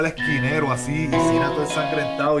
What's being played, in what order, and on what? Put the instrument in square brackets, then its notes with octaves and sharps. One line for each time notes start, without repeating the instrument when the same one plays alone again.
[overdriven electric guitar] B2 [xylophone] A6 A#6 G7
[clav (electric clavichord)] E3 [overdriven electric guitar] F#4 C#5 [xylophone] B5 C6
[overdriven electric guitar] C#4 [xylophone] D#5 F5 D#7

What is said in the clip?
al esquinero así, y Cina todo ensangrentado.